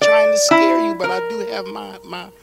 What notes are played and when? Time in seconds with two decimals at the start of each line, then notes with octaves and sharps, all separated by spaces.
0.01 D5
0.51 E4
1.04 A#4